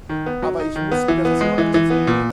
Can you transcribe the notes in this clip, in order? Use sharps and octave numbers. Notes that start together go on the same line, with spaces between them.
D#3
B3
F#3
D#4
D#3
B3
E3
B3
G#3
E3
E3
B3
A#2